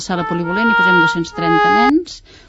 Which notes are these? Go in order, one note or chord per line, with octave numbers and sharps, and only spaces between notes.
A4
A#4
G#4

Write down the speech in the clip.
sala polivalent, hi posem 230 nens,